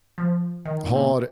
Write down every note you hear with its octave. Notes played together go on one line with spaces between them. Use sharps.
F3
D#3
A#2
C3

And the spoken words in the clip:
har